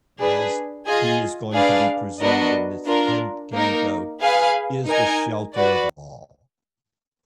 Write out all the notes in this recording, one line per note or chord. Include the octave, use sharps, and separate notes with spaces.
D4 G#4 B4
F4 G#4 D#5 G#5
D4 G#4 B4 D5 F5
B3 D4 F#4 A#4 D#5
D4 F4 A#4
A#3 D#4 A#4
G#4 B4 F5 G#5
D#4 A#4 D#5 G#5
F#4 B4 D5